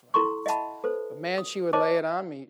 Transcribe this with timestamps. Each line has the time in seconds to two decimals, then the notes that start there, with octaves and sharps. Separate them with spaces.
0.14 E4 A4 A#5 C6 C#6
0.46 D#5 E5 F#5 A5 B5
0.84 A4 B4 C5
1.38 D#6
1.73 C5 C#5 D#5 A5 D6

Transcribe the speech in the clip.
But but man, she would lay it on me.